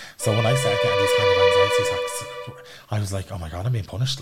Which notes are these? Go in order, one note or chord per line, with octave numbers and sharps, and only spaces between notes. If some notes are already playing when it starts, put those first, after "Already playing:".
B4 D5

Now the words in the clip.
So when I started getting these kind of anxiety attacks, I was like, oh my god, I'm being punished.